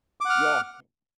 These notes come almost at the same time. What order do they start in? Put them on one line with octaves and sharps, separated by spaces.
D6 F#5 F6